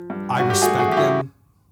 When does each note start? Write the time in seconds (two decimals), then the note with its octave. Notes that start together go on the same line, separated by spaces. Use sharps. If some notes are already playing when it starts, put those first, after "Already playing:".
Already playing: F3
0.10 G2
0.36 G#1 F#4
0.50 G4
0.62 A3 F#4 G#4
0.79 F#4 G#4
0.88 E3 G4
0.97 E4 F#4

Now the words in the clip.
I respect them